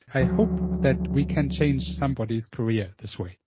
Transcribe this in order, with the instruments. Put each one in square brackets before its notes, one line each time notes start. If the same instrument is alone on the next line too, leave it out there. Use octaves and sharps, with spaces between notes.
[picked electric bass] D2 F3 F#3